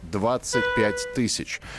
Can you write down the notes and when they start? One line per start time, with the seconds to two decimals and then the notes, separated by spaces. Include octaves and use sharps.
0.53 B4